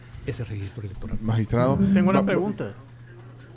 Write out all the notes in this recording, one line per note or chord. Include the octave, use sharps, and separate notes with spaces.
E3
B2
G3
F2
G3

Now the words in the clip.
ese registro electoral. Magistrado. Tengo una pregunta.